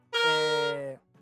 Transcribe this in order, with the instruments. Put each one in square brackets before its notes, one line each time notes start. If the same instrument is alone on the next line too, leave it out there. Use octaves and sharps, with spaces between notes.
[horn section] A#4